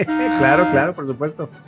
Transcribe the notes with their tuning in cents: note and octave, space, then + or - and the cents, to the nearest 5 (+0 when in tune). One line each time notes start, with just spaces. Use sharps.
D#4 +0 F5 +0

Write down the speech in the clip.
claro, claro, por supuesto.